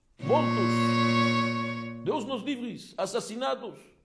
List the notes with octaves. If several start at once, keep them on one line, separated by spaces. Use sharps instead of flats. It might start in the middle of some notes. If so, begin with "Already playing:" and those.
A#2 C#5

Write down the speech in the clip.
mortos. Deus nos livre, assassinados,